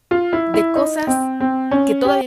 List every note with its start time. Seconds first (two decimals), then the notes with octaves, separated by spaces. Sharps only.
0.11 F4
0.33 E4
0.54 E4
0.75 D#4
1.07 C4
1.40 C4
1.71 C#4
2.05 G4